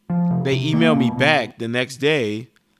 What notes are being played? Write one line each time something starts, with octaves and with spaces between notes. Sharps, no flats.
F3
C3
C3
A#3
B2
B2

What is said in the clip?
They emailed me back the next day